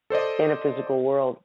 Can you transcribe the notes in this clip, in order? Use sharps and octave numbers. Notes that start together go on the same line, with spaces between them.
A4 C5 D5 D#5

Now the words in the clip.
in a physical world.